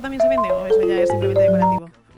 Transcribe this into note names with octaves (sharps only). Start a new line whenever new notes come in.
E5
C6
C#5
A4
F4
C5
G#2
G4
D5
F#3
A#5